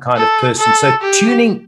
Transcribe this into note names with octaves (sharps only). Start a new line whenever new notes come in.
A4
A4
G4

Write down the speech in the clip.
kind of person. So tuning